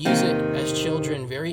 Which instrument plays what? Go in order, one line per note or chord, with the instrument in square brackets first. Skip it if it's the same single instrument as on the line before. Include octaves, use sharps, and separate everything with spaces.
[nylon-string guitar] C3 D#3 A#3